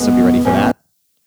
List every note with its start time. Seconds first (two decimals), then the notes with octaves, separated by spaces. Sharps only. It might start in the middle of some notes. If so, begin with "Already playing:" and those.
Already playing: E2 B2 G#3 B3
0.45 E2 B2 G#3 B3 C#4